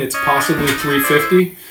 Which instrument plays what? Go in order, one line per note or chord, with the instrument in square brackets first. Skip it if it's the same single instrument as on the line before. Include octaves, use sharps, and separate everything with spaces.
[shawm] C#4 [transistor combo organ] C#5 D#5
[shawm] D4
D#4
D#4
A4
G#4
[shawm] E4 [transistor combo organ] C5 D5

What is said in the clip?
It's possibly three fifty.